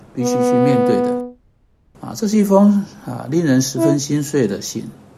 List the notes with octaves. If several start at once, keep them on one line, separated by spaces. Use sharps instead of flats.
B3
E4